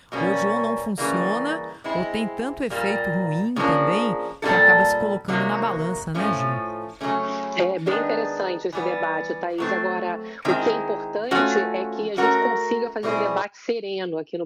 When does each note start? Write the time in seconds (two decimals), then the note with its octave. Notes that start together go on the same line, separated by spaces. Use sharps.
0.12 B2 G3 A#3 C#4
0.98 C#3 E3 G3 A#3
1.84 G#3 C4 E4
2.70 A#2 G3 A#3
3.56 C#3 F3 A#3 D4
4.42 A#2 G3 C4 E4 A4
5.28 C3 D#3 F#3 A#3
6.15 A2 F3 A3 C#4 F4
7.01 C#3 F#3 A3 C#4
7.86 D#3 G#3 B3 D4
8.72 E3 G3 B3
9.58 F#3 A3 C4
10.45 D#3 G#3 C4 E4
11.31 F3 A3 C#4 F#4
12.17 A3 C#4 F#4 A#4
13.03 B2 G3 C4 E4 G#4